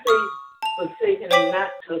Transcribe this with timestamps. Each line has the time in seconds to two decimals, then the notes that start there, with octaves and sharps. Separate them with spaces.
0.07 C#6 D#6 F6
0.62 A5 F7
1.31 C5 C#5 G5 D6 B6 F#7